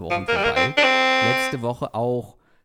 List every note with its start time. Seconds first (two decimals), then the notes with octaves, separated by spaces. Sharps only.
0.10 F3
0.28 A#3
0.36 G3
0.44 A#3
0.56 C4
0.77 D4
0.84 C4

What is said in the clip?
Wochen vorbei. Letzte Woche auch